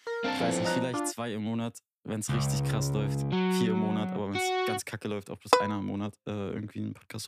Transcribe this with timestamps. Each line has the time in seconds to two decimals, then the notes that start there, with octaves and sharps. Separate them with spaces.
0.07 A#4
0.24 C4 D4 F5 A5
0.40 F3 B3 E4 A4
0.65 D#5 A#5 F#6
0.94 D4 F4
2.29 C#2
3.32 F#3
4.35 F#4
5.53 B4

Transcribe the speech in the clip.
ich weiß nicht, vielleicht zwei im Monat, wenn es richtig krass läuft, vier im Monat, aber wenn es ganz kacke läuft, auch bloß einer im Monat, äh, irgendwie einen Podcast